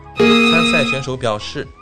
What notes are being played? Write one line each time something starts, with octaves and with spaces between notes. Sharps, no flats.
A#3 G#4 D#6 E6